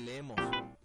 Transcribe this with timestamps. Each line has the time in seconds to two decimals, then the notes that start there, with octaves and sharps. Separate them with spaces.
0.37 C2 A#2 G3 G4
0.53 B4